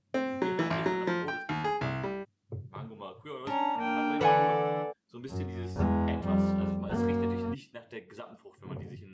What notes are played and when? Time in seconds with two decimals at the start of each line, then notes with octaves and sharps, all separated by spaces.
0.14 C4
0.42 F#3
0.59 E3
0.70 A1
0.86 F#3
1.07 F3
1.28 G5
1.49 D#2
1.64 G#4
1.81 C2
2.04 G3
3.47 C#4 D4 A#5
3.77 A#3 G5
4.21 D3 E3 A4 B4 D5 F#5 G#5
5.29 F#2
5.75 E2 G#3
6.23 F2 G3
6.89 F#2 A#3